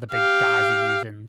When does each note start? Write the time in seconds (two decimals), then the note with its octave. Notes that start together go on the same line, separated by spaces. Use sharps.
0.12 G4 F5